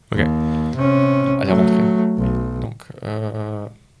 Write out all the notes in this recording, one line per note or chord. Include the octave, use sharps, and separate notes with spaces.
D#2
C3 C#4
F#3 A3
B1